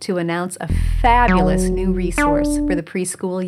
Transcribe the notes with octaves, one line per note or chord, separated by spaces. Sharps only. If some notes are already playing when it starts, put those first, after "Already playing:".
E1
F#3
D4